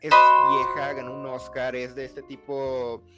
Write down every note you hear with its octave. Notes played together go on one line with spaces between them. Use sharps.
F#4 C5 D#5 B5